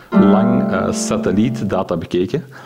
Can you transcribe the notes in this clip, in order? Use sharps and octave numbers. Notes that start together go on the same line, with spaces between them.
G3 A3 F4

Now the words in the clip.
lang eh, satellietdata bekeken.